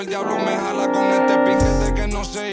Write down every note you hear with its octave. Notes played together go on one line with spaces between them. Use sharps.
B1 E2 B2 A3
C4 D4 A#4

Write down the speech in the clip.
el diablo me jala con este piquete que no se